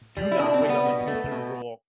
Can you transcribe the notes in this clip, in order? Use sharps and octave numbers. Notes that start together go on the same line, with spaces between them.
G3
E4
B2 D4
C4
G3
B3
B2
A3
B2